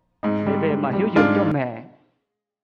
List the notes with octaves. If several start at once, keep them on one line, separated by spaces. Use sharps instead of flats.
G#2 D#4
G3
G#2
G3
G#2 D4 F4